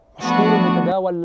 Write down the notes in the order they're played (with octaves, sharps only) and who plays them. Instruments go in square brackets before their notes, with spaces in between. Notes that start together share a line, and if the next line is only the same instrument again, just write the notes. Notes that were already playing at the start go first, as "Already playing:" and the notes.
[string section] F3 A3 B3 D4 F#4